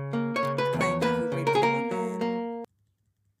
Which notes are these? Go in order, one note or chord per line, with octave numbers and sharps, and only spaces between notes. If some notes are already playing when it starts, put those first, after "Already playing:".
Already playing: C#3
A#3
C#5
C#3
B4
E2
C#5
A#3 B4
C#3
A#4
G#4
A#3 A#4
F#3
A#3